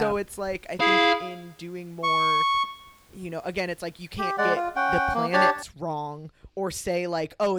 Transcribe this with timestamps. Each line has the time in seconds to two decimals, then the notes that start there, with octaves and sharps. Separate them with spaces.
0.80 E4 G#4 F5
2.03 C#6
4.19 G4
4.38 G#3 D5 F#5
4.55 F4
4.76 C#4 F#5 G5
5.14 A#3
5.33 D4 G4 C#5 A5